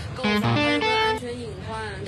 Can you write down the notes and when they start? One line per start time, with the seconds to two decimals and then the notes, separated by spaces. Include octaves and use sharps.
0.24 G#3
0.44 A#2
0.56 D4
0.82 A4